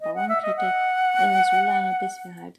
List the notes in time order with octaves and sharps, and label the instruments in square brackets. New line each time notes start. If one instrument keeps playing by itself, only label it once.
[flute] D#5
F#5
E5
D#5
F#5